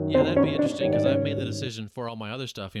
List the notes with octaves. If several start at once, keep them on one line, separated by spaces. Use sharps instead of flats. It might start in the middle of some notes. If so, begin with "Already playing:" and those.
Already playing: F#2 D#3 F#3
C4 C5
C#4 C#5
D4 D5
G#2 D#3 G3 C#5
D5
C#4 C#5